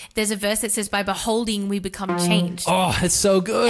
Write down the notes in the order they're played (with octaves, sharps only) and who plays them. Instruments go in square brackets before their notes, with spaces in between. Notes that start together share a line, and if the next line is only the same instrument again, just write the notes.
[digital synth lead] F3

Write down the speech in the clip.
there's a verse that says, by beholding, we become changed. Oh, it's so good.